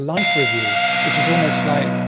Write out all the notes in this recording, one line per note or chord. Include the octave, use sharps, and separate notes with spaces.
B1 F5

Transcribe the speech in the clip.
life review which is almost like